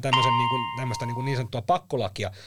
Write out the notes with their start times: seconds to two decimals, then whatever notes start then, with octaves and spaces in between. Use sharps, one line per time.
0.13 A#5 C6